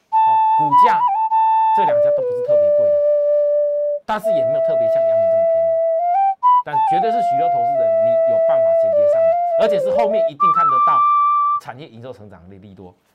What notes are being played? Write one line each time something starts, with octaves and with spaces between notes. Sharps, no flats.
A5
B5
A5
B5
G5
A5
A5
D5
C5
B4
D5
E5
F5
G5
B5
A5
G5
F5
E5
D5
E5
F5
E5
D5
C5
D5
E5
D6
E6
D6